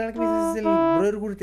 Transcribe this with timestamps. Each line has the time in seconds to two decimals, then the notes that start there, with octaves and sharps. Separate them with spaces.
0.19 E4
0.65 E4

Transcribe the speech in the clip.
Alchemist es el... Brotherhood